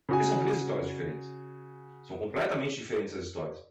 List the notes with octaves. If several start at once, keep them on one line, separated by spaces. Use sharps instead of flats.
C#3 F#4 G#5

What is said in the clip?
Porque são três histórias diferentes. São completamente diferentes as histórias.